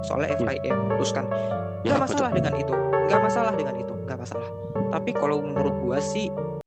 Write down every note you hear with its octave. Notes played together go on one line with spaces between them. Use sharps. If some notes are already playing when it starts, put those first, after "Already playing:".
Already playing: F2 C#3 E3 G3 C#5 E5
C#5 E5
A2 G3 A#4 D5
A4 C#5
C#5 E5
G2 F3 D5 F5
D5 F5
E2 C#3 E3 C#5 E5
A4 C#5
G4 A#4
A4 C#5
A#2 G3 A4 C#5
A#4 D5
G2 F3
A#4 D5
A#2 G3 A4 C#5
A#4 D5
E2 D3 G3 A4 C#5
A4 C#5
D3 F3 A#4 D5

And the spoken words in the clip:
Soalnya FIA yang memutuskan. Ya, nggak masalah betul. dengan itu. Nggak masalah dengan itu nggak masalah. Tapi kalau menurut gua sih